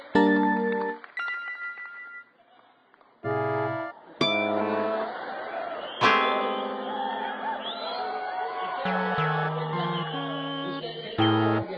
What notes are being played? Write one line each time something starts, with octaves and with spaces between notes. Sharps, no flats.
G3 A#3 D4 A#4 A5 A6
F6 B6
A2 C3 E4 G#4 D5 F5
G#2 E4 D6
A3
G#3 A3 B3 C4 G4 G#4
F#3 A4 F#5 G#5
D#3 E6
F3 C6
C#4
A2 A3 E4 G#4 A#4 G5 G7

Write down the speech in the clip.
educa. Ustedes se van a acabar ya